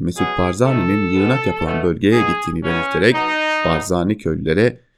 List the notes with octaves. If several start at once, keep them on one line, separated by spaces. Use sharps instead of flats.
B2 F#3 B3 G#4
D#3 A3 A4
B2 G#3 B3
B2 A3
D#3 G#3 B3 G#4
C#3 E3 G#3 B3 C#4
B2 F#3 B3 D#4
C#3 F#3 B3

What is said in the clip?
Mesut Barzani'nin yığınak yapılan bölgeye gittiğini belirterek Barzani köylülere